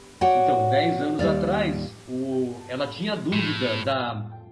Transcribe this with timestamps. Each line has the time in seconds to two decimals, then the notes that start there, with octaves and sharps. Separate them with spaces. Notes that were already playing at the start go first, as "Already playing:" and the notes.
0.21 F#4 C#5 D5 F#5 G5
1.19 D#2 G3 D5 F5
3.33 A2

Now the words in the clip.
Então, dez anos atrás, o, ela tinha dúvida da,